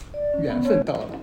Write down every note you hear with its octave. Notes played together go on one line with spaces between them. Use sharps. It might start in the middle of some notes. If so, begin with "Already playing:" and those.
D5
C#4
B3
C#5